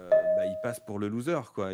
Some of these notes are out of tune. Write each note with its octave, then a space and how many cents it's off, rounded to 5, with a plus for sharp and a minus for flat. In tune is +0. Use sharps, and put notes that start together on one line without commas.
D#5 +15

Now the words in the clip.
bah, il passe pour le loser, quoi.